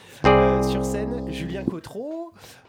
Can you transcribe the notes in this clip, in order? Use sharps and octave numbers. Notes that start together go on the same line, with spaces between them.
C2 C4 G#4 D5